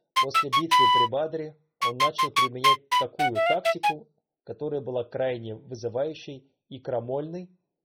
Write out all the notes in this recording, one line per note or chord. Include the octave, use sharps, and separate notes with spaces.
C6
E6
C#6
B5
C#6
C6
C6
C#6
C6
B5
F#5
E5
F5
E5
G#5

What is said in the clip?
после битвы при Бадре, он начал применять такую тактику, которая была крайне вызывающей и крамольной,